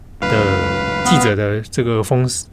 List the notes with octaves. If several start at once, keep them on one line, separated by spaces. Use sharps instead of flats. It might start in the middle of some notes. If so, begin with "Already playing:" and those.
C#2 F#2 A2 B4 F5
B3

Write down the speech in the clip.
的记者的这个风